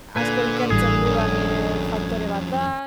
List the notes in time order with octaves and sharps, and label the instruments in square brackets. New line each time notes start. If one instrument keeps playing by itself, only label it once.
[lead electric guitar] A#2 [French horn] D3 [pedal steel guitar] B4 G#5
[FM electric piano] G#1 A2 G3 [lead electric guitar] E3 [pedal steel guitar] G#4
[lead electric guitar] F2 C#4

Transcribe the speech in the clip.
asko ikertzen dudan e, faktore bat da.